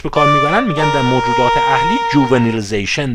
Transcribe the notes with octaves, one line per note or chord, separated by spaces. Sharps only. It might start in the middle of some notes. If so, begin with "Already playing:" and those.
D5
A#4